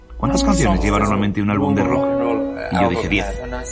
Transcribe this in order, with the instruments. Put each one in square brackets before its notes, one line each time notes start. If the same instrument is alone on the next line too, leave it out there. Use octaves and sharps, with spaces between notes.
[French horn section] C#4
D2
C#4